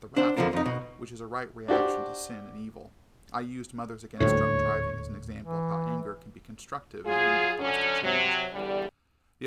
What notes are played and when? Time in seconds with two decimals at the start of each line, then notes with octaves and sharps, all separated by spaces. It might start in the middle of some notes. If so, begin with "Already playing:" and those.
0.16 D4 C5 F#5
0.37 F2 D3 E3 F3 A#3 D4
0.53 F2 D#4
0.66 B2
1.68 D4 F#4 G4 C5
4.20 D#1 D2 A2 C#5
5.41 E3
7.06 F#3 F4 G#4
7.59 D3 F#3 C#4
8.02 C3 F#3
8.53 E2 D3 G3